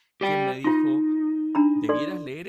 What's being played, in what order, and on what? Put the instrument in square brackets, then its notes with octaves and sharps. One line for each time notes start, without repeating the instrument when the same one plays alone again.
[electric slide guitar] G4 D5 G5
[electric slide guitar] D#4 [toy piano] F4 C6
[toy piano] D4 A#5 B5
A4 D5 C6